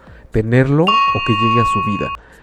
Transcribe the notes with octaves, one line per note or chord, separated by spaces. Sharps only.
C#6 F7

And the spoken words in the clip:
tenerlo o que llegue a su vida.